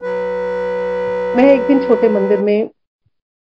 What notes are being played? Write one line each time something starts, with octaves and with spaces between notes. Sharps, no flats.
F#3 B4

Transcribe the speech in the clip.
मैं एक दिन छोटे मंदिर में